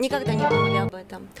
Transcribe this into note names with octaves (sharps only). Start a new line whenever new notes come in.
G#4
D#3 A3
D3 A3 D4 C#5 F5
A2 D#3 A#4 C#6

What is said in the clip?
Никогда не думали об этом.